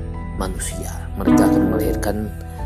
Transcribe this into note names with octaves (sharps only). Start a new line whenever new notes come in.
D3 B3 D#4
A2